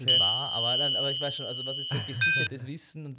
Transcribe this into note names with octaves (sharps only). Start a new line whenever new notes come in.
F#7 G7
G6 D#7